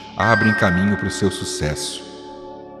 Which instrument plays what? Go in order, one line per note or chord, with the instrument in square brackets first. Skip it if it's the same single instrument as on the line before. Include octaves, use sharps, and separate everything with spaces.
[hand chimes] G6 A#6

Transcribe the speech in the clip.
abrem caminho para o seu sucesso.